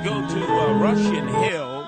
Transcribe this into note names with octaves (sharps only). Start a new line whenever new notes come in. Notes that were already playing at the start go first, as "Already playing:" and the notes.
Already playing: E2
C#3
E3
B4
B2 A4
G#3
E2
E2 B4
B2
A4